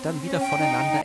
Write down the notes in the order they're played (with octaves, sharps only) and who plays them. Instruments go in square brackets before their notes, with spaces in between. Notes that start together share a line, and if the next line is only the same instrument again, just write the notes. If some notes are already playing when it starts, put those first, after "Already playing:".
Already playing: [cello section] C4
C#4
[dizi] G5
[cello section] D#4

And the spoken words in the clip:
dann wieder voneinander